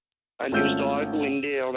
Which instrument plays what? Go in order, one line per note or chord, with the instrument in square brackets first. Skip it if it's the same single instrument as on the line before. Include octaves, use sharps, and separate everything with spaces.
[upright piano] G#1 A3 C#4 F4 E6 G6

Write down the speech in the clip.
and you started to all go in there.